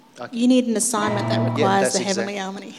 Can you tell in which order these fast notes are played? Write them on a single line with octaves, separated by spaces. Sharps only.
D#4 E4 A#2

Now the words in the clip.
Okay. You need an assignment that requires yeah, the heavenly army.